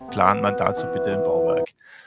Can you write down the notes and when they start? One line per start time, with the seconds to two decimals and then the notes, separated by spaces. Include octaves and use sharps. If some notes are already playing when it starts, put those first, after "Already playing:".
Already playing: C3
0.08 B3
0.43 F#4
0.77 E3
1.11 E3
1.46 D#4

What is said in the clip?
plant man dazu bitte ein Bauwerk.